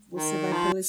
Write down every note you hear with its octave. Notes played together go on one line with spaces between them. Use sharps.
D#3
F3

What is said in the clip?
Você vai pela Sim.